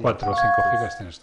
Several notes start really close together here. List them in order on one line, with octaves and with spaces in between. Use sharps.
F#5 C#6 F5 G#6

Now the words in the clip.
4 o 5 gigas tienes